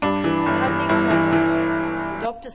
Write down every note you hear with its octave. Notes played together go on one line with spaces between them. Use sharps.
G2 D4
E3
G1
E3
G1 E4
E3
E3